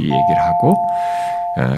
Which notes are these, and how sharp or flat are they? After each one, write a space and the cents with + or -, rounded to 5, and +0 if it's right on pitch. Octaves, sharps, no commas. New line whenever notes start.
F5 +0 A5 +0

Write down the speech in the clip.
얘기를 하고 어,